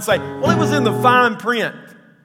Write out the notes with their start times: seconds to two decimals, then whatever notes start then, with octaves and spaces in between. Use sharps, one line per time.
0.11 C#3
0.46 B2 G#3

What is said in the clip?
say, well, it was in the fine print.